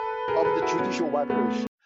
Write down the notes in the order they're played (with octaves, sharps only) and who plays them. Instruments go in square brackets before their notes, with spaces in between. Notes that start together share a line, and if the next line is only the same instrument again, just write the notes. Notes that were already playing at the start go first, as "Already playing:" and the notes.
Already playing: [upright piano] A4 B4
G#4 A#4
A4 B4
E4 F#4
B3 C#4
A3 B3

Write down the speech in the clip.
of the judicial white privilege.